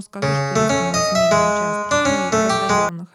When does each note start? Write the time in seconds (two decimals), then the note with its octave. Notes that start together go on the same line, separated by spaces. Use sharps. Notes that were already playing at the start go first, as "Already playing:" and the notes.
0.22 C#3
0.56 A3
0.69 C#4
0.94 D#5
1.15 E5
1.31 G#3
1.91 D4
2.05 C#4
2.32 A3
2.50 G4
2.69 G#3